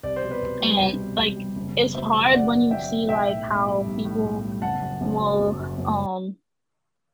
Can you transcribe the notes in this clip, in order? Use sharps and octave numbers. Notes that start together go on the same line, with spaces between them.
C2 D5
C5
B2
B4 D5
C2
G3
C2
B2
C2
G3
F#1
E2
F#3 C5 E5
B2
F#1 D5 F#5
E2
F#3 E5 G5
B2
B1 E5 G5
A2
B1
G3
B1
A2
B1
G3
F#1 F#5 A5
F#2
F#1
F#3
F#1
F#2
F#1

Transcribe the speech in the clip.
And like it's hard when you see like how people will um